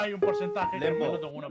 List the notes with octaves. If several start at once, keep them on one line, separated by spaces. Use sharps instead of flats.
G#4
A#5
A#4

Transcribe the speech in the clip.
Hay un porcentaje que es Lembo, menos de un 1%.